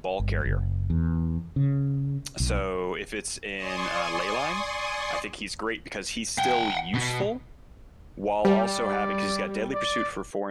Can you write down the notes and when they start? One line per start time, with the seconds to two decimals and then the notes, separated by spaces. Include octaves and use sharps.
0.20 G1
0.45 F#1
0.90 E2
1.56 C#3
2.40 B1
3.55 D5 G#5 C6 C#6 D#6
6.39 F#5 G5
6.94 B2
8.45 G3 D5
9.74 D5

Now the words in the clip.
ball carrier. So if it's in uh, Leyline, I think he's great because he's still useful while also having because he's got deadly pursuit for four